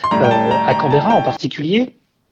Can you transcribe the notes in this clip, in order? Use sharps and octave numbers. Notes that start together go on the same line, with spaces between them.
C6
A2 G3 A#5
G5
A5
A#5
A#5
A5
G5